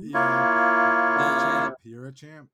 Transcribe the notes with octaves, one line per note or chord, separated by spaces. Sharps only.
A#3 E4 F4 C#5